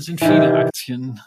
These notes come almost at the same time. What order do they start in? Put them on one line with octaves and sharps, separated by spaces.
E3 D#3 C3